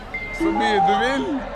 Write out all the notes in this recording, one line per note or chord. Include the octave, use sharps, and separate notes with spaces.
C7
E4
G#5
G5
D6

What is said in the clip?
Så mye du vil?